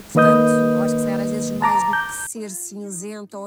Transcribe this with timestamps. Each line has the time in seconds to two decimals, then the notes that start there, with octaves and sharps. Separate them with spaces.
0.15 D#3 A#3 B4 D#5 D#6 G6
1.62 A5 A#5 D6
1.93 G6